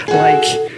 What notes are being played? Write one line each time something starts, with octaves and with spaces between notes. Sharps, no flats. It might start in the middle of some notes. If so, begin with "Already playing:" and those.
F#4 G#4 A4